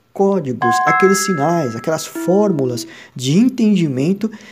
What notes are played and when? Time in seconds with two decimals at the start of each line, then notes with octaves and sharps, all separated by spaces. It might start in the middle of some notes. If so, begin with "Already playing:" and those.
0.62 F#5 C6 G#6
0.87 E6 G#6 C7
2.15 E4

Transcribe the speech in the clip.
códigos, aqueles sinais, aquelas fórmulas de entendimento